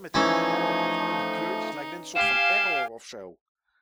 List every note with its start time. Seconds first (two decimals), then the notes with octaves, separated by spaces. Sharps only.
0.14 E3 F3 A3 C#4 D#4 A4
2.15 G4 F5 G#5 E7